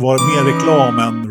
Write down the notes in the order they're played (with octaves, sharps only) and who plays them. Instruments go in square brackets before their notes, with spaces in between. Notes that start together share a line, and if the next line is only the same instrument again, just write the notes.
[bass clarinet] E3 [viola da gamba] C#4 D#4 [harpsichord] D6
[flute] D#6